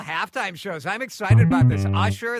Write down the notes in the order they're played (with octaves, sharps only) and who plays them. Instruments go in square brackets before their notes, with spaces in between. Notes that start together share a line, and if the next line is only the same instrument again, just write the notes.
[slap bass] A2
E3
C4
B2
G2